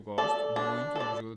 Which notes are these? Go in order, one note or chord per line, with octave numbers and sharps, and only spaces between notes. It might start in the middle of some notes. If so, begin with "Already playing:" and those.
A4 D5
D4
A4 D5